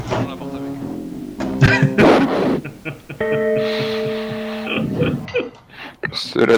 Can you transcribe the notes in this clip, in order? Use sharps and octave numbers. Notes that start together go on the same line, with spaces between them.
F2
C#3
F1
G1
C2
C3
A1
B1
A3 A4 D#5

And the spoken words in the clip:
faire l'appart avec eux. Cela